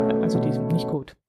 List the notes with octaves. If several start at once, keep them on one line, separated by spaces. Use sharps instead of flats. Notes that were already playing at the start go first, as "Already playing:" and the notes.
Already playing: B2 A3 C#4
B2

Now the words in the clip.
also diesen nicht Code,